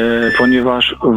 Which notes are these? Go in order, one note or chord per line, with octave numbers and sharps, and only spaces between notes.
A6